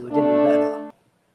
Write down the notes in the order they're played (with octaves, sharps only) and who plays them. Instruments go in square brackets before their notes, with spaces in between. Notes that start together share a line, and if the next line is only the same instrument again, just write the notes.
[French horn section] A3 D4